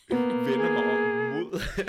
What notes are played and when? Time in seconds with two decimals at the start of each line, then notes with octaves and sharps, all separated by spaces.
0.12 A#3 B3
0.56 G#4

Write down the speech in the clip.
vender mig om mod, ja.